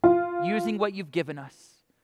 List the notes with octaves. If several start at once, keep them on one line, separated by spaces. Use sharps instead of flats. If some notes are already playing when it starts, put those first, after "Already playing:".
F4